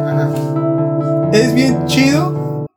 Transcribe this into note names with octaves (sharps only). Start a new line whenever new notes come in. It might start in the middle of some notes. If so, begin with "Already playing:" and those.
Already playing: D3 E4
C3
C3
E4
D3
E4
F2
B3
E2
D3
D3
B2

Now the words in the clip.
Ajá. es bien chido